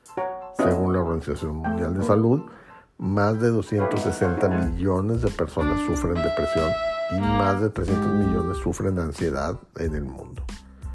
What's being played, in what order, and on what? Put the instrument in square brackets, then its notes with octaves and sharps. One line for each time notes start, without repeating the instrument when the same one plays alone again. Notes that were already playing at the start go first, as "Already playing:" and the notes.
[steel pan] F#4 C#5 A#5
B3 C#4 E4 F#4 D#5 F#5
A3 G5
G3 A#3
E4 G4 A4 B4 C#5 F5
B3 D#4 F#4
E5 F#5
A4 C5 C#5 F5 F#5
C4 D#4 E4 F#4 A4 C#5
G#3 G#4 C5 F#5 G#5 A5
[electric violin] D4
E5
A#3
[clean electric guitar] G#2 [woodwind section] G4